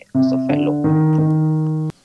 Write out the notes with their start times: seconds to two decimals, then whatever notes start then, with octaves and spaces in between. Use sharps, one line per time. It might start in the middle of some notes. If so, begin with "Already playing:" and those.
0.14 C3
0.50 D3
0.84 D#3
1.18 D#3